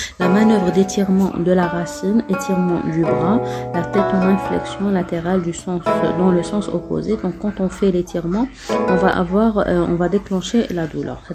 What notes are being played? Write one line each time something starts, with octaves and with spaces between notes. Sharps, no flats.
C#3 G#3 B3 C#4
D4
C#4
B2 G#3 B3
D4
E4 F#4
C#4
D4
A2 E3 G#3 E4
A2 G#3 B3 C#5
B4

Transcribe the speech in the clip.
La manœuvre d'étirement de la racine, étirement du bras, la tête en inflexion latérale dans le sens opposé. Donc quand on fait l'étirement, on va euh, on va déclencher la douleur.